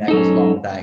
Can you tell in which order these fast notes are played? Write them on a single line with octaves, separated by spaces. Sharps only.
D#4 A4 F#3 C#4